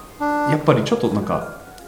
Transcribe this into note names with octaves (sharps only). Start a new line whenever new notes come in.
D4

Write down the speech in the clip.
やっぱりちょっとなんか